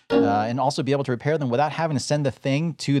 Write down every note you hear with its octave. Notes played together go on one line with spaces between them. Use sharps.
A#2 C#4 A#4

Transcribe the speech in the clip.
Uh, and also be able to repair them without having to send the thing to